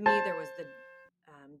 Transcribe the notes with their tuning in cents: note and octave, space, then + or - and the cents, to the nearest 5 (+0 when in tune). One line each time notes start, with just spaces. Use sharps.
C5 +20 A5 +0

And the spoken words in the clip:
me, there was the um,